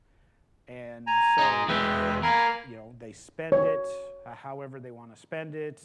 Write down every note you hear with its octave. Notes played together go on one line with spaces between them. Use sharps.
G#5 A#5
D#4 G#4
E2 G#3 B4 E5 G5
A#3 A#4 F5 G#5 B5
C#5